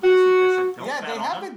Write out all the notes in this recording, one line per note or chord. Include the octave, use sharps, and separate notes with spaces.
F#4